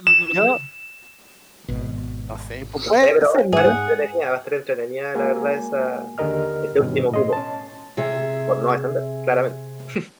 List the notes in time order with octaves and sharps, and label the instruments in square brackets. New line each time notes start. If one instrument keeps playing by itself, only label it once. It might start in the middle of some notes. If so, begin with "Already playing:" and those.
[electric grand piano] E7
[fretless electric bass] G#1 B2
[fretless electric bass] G#2 [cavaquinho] G#4 F#5
[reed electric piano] G#3 A#3 F#4 G#5
D#2 D3 G4 A#4 D#5 F6
G2 B2 D#3 C#4
A2 D#5 C6
C#4 A5
[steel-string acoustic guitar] C3 G#4 E5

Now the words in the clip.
No, no lo Yo- sabemos. No sé, pues No puede sé, pero va a ser. estar entretenida, va a estar entretenida, la verdad, esa, ese último cupo. Por no descender, claramente.